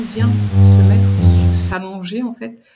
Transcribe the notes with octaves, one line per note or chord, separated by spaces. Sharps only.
G#2
G2
F2